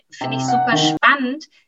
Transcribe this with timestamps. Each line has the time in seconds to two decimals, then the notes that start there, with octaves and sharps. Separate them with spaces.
0.21 C3
0.48 F#5
0.72 D#3